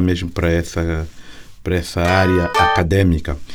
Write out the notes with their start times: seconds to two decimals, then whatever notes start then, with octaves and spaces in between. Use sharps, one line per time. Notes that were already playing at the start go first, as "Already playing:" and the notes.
2.05 B4 D#5
2.54 A4 D5 D#5 G5